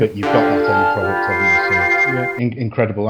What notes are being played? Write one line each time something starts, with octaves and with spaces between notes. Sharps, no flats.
D3 F4 G4 F5
G#5 A5 F6
F4 G4 B4
C7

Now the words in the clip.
but you've got that end product, haven't you? So Yeah. in, incredible.